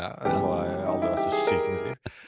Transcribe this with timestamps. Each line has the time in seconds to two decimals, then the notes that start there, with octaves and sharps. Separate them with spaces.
0.25 C#2 C#3 E3 G3 B3 G4
0.86 D#4
1.02 E4
1.17 G4
1.32 G#4
1.47 A#4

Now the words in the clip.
Jeg, bare, jeg har aldri vært så syk i mitt liv.